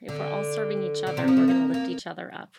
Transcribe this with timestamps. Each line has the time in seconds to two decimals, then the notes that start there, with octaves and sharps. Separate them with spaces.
0.09 D3
1.07 D3
1.17 C3
1.28 F3
1.37 A3
1.48 A#3
1.74 A#3